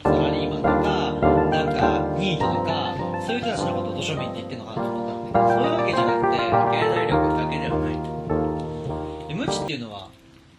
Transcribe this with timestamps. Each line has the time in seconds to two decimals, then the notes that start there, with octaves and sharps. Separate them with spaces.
0.05 D#2 D3 G3 D4 F4 A5
0.64 D#2 D3 G3 D4 F4 F5
1.23 D#2 D3 G3 D4 F4 F5
1.37 A5
1.52 G5
1.68 F5
1.81 D#2 D3 G3 D4 F4 G5
2.40 G2 F3 C4 A#5
2.55 A#5
2.70 A5
2.85 A5
2.99 G2 F3 C4 A#5
3.14 A5
3.29 G5
3.43 F5
3.58 G2 F3 C4
4.17 G2 F3 C4 D#5
4.77 A#2 G3 A#3 F4
5.34 A#2 G3 A#3 F4 F5
5.50 G5
5.64 D#5
5.79 D5
5.93 A#2 G3 A#3 F4 C5
6.08 A#4
6.23 G4
6.39 F4
6.52 A#2 G3 A#3 F4 G4
6.67 G4
6.82 A4
6.96 A4
7.12 D#2 D#3 A#3 F4 A#4
7.70 D#2 D#3 A#3 F4
8.30 D#2 D#3 A#3 F4 A4
8.88 D#2 D#3 A#3 F4
9.48 D3 G3 A#3 D#4 G4